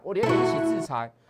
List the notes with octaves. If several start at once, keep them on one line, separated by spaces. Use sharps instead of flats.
E4 F#4 A4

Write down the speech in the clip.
我连你一起制裁。